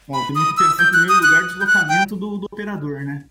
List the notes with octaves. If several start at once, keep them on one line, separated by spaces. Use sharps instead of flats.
B5
D#6
E6
G6
F#6
D#6
F#6
G6
F#6
G5